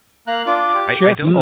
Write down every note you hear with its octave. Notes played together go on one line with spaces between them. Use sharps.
A#3 F5 A#5 F#6
D4 F4 D6
G4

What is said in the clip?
I, I don't you know.